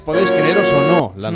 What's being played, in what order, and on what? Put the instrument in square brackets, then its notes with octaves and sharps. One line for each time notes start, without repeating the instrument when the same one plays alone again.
[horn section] A#2 F#3 C#4 C#5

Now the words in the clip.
Podéis creeros o no la Mm.